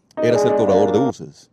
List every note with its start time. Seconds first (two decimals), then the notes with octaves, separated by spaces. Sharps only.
0.17 D#4
0.31 G#3 D4
0.49 D4
0.67 A#3 D4
0.85 D4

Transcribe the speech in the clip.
era ser cobrador de buses.